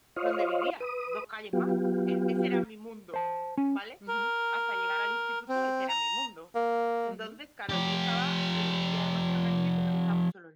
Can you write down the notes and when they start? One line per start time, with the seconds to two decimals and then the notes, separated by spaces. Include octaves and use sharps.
0.16 F4 C5 C#5 D#5 F5
0.80 B4 D#6
1.53 F#3 B3 F4 G4
3.14 C5 A5
3.58 C#4
4.08 A#4
5.49 C4
5.89 A#5
6.55 A#3
7.69 F3 G4